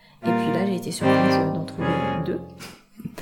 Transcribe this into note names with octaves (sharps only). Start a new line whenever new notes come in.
A#2 G3 A#3 F4 A#4
G#2 D#3 G3 C4 G4
F2 C3 G3 C#4 G#4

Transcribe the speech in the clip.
Et puis là, j'ai été surprise d'en trouver deux.